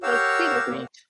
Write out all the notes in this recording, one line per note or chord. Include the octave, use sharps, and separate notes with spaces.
G4 A#4 C#5 F5 F#5 E6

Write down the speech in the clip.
Los sí, los monstruos.